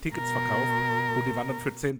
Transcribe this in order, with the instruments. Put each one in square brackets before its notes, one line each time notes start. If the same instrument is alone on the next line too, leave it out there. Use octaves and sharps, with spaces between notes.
[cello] B2 A#4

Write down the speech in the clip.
Tickets verkauft und die waren dann für 10